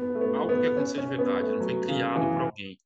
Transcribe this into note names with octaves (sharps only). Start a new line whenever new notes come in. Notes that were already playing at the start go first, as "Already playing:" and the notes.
Already playing: B3
A3
B3
B3
C#4
C#4
B3
A3
F#3
C#3
E3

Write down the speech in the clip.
algo que aconteceu de verdade, não foi criado por alguém.